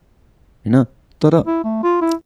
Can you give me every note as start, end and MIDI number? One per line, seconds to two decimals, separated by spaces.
1.47 1.61 64
1.64 1.82 57
1.84 1.97 65
2.02 2.14 64